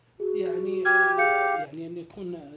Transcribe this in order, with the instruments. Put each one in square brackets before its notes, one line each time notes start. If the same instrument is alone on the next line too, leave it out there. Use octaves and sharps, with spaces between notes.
[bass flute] F#4 [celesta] G#4
[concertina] G4 [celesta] F6 [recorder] G#6
[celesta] G#4 G6 C#7 [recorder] F5